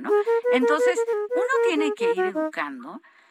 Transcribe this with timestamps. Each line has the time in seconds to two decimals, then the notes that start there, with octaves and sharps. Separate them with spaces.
0.09 G#4
0.26 A#4
0.44 B4
0.62 A#4
0.78 B4
0.96 A#4
1.07 A#4
1.13 G#4
1.30 B4
1.53 A#4
1.76 G#4
2.00 A#4
2.17 F#4
2.34 D#4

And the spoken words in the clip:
¿no? Entonces, uno tiene que ir educando